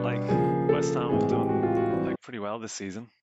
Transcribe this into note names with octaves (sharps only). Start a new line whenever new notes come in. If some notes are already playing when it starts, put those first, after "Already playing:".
Already playing: B2 G3 B3 D4
C#3 F3 A#3 G#4
A4
A2 E3 G#3 C4 G#4
G4
F#4
F4
F#4
E3 G3 C4